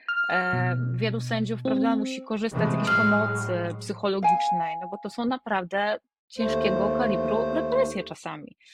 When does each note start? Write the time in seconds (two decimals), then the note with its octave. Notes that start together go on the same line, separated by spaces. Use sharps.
0.08 F6
0.53 B2
1.65 C4
2.53 C3 E3 G#3 A3
2.87 A2 F#3 F5
4.23 F5 G#5
6.38 D#2 A3 C5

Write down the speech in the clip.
E, wielu sędziów, prawda, musi korzystać z jakiejś pomocy psychologicznej, no bo to są naprawdę ciężkiego kalibru represje czasami,